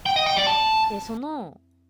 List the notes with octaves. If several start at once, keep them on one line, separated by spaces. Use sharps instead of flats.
G5
D#5
G5
D5
A5